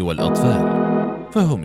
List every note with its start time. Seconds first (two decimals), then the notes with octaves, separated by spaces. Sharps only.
0.18 E3 G#3 A#3 B3 F#4 D#5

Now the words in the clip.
والأطفال فهم